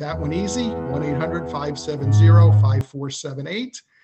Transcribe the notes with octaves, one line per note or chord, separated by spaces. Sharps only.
E2
G#2